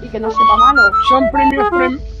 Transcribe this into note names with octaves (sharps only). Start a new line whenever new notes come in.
A4
C#6
D#6
F6
E6
C#6
E5
A5
G#4
F4